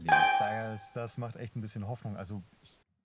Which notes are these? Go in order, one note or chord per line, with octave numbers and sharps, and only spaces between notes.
G5 G#5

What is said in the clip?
leben. Das, das macht echt ein bisschen Hoffnung. Also ich